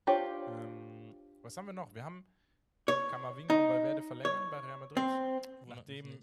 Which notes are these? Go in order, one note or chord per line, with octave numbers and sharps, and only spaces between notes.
D4 F4 G4 C5 C#5
C#5
D#4
C#5
C4